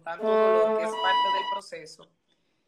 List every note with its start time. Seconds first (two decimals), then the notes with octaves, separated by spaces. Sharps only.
0.21 A3
0.95 B5